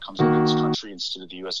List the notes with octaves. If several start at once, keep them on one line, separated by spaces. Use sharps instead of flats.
D#3 A#3 F#4